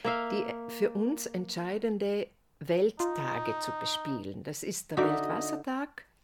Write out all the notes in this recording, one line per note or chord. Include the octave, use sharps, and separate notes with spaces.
A#3 E5 F5
D#4 F4
D3 D#4 F#4 D#5 E5 D6 B6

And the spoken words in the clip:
die für uns entscheidende Welttage zu bespielen. Das ist der Weltwassertag